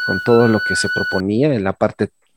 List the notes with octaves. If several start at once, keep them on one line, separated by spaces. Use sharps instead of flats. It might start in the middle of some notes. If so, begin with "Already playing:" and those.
Already playing: F#6
E6
F#6